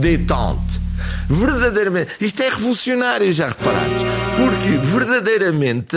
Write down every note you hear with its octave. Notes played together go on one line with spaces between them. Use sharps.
D1 F3
A#1 G3 F#4 D#5 F6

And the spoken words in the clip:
detente. Verdadeiramente, isto é revolucionário, já reparaste? Porque verdadeiramente